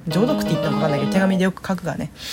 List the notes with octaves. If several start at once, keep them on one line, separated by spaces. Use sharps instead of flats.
D#3 B4
G#3 D#4
D#3 B4
D5
G#3 D#4 A#4
G#4
A#2 F4
G#4
G#3 D#4
B4
A#2 A#4